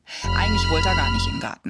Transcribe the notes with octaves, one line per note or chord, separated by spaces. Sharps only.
F1 B5 F6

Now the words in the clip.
Eigentlich wollte er gar nicht in den Garten.